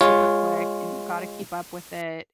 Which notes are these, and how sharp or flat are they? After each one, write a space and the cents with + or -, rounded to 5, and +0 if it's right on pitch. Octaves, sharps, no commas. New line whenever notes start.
G#3 -20 F4 +0 C#5 -10